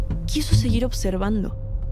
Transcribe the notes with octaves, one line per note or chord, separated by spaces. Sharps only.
E3
A2
G2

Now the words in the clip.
quiso seguir observando